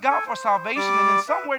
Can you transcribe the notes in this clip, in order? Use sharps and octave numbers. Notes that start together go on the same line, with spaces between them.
A4 G#5
C5
G3 D5 D6
B4 E5